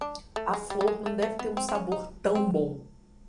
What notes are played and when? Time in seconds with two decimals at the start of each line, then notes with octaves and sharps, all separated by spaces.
0.01 D4
0.36 A3
0.54 G#3
0.70 G3
0.81 G3
0.88 G#3
1.06 A3
1.22 A3
1.39 B3
1.57 C4
1.69 C4
1.75 C#4
1.92 D#4
2.35 C4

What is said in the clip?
A flor não deve ter um sabor tão bom,